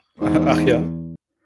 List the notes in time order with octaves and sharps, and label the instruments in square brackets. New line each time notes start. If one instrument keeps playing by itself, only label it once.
[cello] E2 [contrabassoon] G#2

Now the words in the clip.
Ach ja?